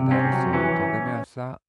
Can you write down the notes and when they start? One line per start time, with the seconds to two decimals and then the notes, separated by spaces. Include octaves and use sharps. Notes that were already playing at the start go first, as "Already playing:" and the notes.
Already playing: C3
0.11 C4 C#4
0.33 F#3
0.53 E3 C#4